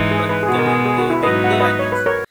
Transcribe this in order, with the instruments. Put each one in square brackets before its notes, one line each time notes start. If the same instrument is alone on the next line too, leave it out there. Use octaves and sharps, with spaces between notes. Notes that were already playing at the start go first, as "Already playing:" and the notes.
Already playing: [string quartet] G#2 E3 G#3 D#4
[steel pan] G#4
B4
G#4
[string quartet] B2 G#3 B3 [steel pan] F#4
[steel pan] A#4
G#4
G#4
F#4
E4
[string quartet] G#2 F#3 B3 D#4 [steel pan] B4 D#5
[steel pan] F#5
E5
B4 D#5
C#5
B4
A#4 C#5